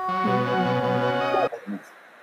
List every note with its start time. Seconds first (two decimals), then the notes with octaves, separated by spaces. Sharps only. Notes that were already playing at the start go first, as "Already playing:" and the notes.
Already playing: F#4
0.08 F#3
0.27 B2
0.45 C#4 F#4
0.65 B2
0.84 B2
1.02 F#4
1.20 D#5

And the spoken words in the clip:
うんうんうん、